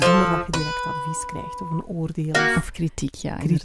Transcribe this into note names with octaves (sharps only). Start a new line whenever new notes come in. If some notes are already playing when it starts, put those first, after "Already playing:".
F3 A4
B4
A#3 F#4